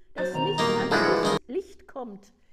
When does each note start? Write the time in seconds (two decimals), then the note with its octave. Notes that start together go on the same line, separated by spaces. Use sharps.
0.18 F#3 C5 A6
0.33 B2 D#3 A#5
0.58 D#1 B1 D#3 A#3 D#4
0.91 D3 E3 F3 G#3 A3 D4
1.03 D2 B4 C5 C#7
1.23 G2 D#3 E3 D#4 G#4 A#4